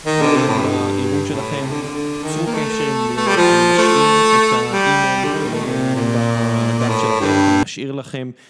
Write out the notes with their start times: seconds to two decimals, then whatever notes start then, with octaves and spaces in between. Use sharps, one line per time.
0.06 D#3
0.21 D3
0.36 C3
0.47 A2
0.58 G2
1.29 A2
1.61 C3
1.72 D3
1.82 D3
2.23 D#3
2.46 A#3
2.54 A3
3.17 A3
3.27 G3
3.37 F3
3.78 A3
4.71 G3
5.24 D3
5.33 D#3
5.44 D#3
5.54 A3
5.64 C3
5.96 A#2
6.78 A#2
6.89 A2
7.20 G2